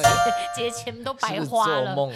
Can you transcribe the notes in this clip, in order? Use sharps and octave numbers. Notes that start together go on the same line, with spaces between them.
D5 F5 G5 A#5